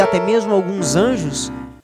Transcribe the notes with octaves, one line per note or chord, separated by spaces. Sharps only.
A4 A#4 C#5 E5
C2 A#2 D4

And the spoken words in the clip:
até mesmo alguns anjos